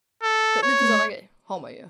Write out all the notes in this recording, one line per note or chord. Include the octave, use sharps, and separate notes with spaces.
A4
C#5